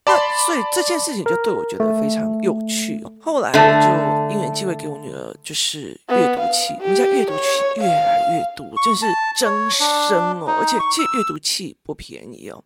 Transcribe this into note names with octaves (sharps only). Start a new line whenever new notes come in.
D5 A5 B5 C6
A#4
A3
D3 A3
B3
F5
G4
C#5
F5
C#6
A5
C#5
D4
D#4
C#6
E6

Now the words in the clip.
那所以这件事情就对我觉得非常有趣哦。后来我就因缘际会给我女儿就是阅读器，我们家阅读器越来越多，真是增生哦。而且其实阅读器不便宜哦。